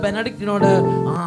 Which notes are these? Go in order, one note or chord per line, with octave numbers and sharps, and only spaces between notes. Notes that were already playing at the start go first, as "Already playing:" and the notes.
Already playing: D2 A#4
C2 C3 F3 A3 A4 A5
A4 A5